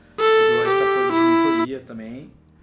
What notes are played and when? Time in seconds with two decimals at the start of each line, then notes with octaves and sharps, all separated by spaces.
0.20 A4
0.67 G4
1.12 E4